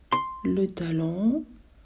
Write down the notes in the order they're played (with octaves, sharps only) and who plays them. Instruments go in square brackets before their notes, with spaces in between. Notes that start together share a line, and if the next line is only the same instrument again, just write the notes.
[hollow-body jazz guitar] C6